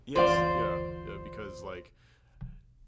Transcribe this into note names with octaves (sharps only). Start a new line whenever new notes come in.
F#1 D2 E3 F4 C5 D5 F5